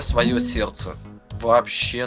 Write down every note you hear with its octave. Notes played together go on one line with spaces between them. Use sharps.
C#3
B3
G#3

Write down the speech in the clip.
свое сердце. Вообще